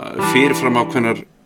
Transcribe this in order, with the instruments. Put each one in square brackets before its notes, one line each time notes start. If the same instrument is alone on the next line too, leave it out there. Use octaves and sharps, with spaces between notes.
[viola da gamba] E3 [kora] G3 D4